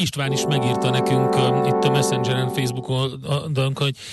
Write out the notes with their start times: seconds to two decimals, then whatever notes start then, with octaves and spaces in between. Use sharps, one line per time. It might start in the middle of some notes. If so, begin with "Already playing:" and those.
0.26 G3 A3 C4 F#4 G4 A4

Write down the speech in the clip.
István is megírta nekünk um, itt a Messengeren, Facebookon, hogy